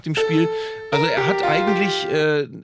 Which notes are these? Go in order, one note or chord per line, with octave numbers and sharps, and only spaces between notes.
A4
A#4
G4
F4
G4